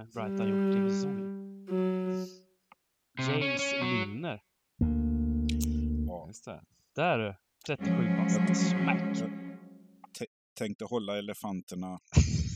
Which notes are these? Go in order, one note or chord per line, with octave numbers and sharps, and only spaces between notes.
G3
F#3
C3
C#4
C#4
F#3
D2 A#3
F3 F#3 G#3 C#4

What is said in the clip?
Brighton gjort inför säsongen. James Milner. Just det. Där du! 37 bast. Jag- Smack! jag- Tänkte hålla elefanterna